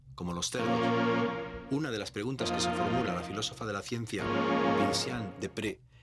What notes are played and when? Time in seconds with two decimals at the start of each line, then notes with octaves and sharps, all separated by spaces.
0.57 A#2 F3 A#3 C#4
2.38 F2 F3 A#3 D#4
4.19 G#2 F3 A#3 C#4